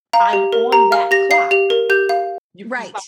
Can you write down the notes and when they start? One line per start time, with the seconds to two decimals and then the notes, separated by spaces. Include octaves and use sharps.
0.13 F5 A#5
0.33 G4
0.52 A#4
0.72 G4 A#5
0.92 F5 F6
1.11 G4 A#6
1.31 F5 C7
1.51 G4
1.70 A#4
1.90 G4 G6
2.09 F5